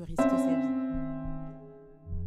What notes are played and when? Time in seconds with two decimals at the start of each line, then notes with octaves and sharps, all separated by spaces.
0.18 C4 C#4 E5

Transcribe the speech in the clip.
risquer sa vie?